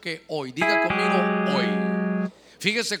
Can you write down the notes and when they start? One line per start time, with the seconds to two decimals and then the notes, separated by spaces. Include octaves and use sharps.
0.62 E4 G#4
0.90 F#3 G#3 G4 G#4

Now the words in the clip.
que hoy, diga conmigo hoy. Fíjese